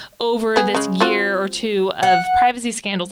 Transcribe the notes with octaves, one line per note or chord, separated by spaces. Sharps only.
B3 G#4
C#3 G#3
C4 F4 F#4
F#5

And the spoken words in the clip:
over this year or two of privacy scandals.